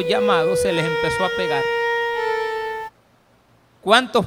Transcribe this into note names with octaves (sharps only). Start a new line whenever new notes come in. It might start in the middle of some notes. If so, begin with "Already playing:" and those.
Already playing: B4
A#4
A4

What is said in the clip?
llamado, se les empezó a pegar. ¿Cuántos